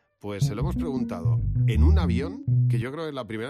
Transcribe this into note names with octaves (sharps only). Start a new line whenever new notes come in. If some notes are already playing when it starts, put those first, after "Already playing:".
C#3
B1
B3
A#3
A#2
G1
B2
D#2
F2
C#4
B2